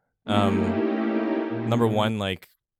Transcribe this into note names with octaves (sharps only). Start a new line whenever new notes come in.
A3 A#3 C#4 D#4 E4 G4
A#2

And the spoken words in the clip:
Um number 1 like